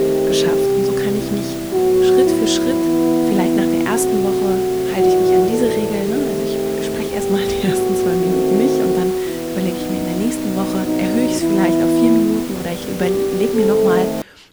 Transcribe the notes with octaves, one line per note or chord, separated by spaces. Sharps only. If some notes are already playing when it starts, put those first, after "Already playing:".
Already playing: D#3 A3 C4 G4
C3 E3 G3 B3
E4
A2 F#3 B3 F#4
E4
E3 B3
E4
C3 F#3 A3 C4 F#4
A2 E3 G3 F#4
A4
D#3 A3 C4 G4
A2 G3 B3 G4
F#4
D#3 A3 C4
E3 B3 E4
D#4
C3 F#3 B3
D#4
E3 B3 E4
D#3 G3 B3
G4
D#3 A3 C4 A4